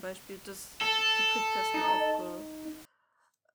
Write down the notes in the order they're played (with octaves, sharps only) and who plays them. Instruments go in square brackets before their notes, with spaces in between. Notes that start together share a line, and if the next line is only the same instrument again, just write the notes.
[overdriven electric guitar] A4
[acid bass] D#4